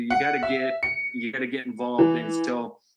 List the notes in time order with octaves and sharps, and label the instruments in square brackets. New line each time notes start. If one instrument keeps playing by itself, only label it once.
[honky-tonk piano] F#5
E5
C#7
E3